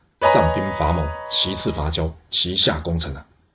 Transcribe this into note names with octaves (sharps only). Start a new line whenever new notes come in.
B4 C#5 D#5 G#5 A#5 B5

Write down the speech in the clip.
：“上兵伐谋，其次伐交，其下攻城。”啊，